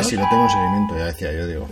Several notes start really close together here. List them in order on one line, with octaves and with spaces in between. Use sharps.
G5 G#5 B5